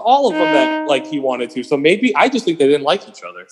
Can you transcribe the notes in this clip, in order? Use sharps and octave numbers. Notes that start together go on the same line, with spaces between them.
D#4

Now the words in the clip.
all of them that like he wanted to. So maybe I just think they didn't like each other.